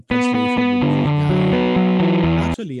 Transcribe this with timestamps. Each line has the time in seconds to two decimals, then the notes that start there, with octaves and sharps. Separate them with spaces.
0.11 B3
0.35 B3
0.58 B3
0.82 D3
1.05 D3
1.29 F#3
1.53 B3
1.76 F#3
2.00 E3
2.24 E2